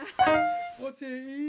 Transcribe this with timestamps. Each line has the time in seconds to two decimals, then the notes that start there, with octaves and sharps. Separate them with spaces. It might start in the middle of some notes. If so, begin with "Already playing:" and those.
0.19 F#5
0.27 D#4
0.34 F5